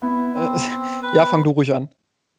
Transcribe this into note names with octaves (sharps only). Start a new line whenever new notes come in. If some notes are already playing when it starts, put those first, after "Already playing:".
B3 E4
C4
C4
B4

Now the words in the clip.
Äh, ja, fang du ruhig an.